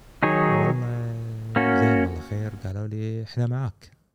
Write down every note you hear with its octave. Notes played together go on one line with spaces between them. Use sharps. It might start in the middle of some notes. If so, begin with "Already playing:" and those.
D#3 F#3 D#4 G#4 C#5
A#3 C#4 F#4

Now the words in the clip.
والله جزاهم الله خير. قالوا لي إحنا معاك.